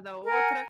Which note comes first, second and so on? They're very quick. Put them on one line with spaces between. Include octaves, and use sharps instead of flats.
A#4 G#5 F#5